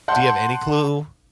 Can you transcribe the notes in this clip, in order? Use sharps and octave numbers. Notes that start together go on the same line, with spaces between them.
F#5 A5 C6 G6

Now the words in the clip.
do you have any clue